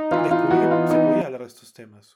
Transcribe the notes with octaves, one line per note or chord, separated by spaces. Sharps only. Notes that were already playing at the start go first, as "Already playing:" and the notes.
Already playing: D#4
E3 F4
F4
B3 F#4
F4
E3 D#4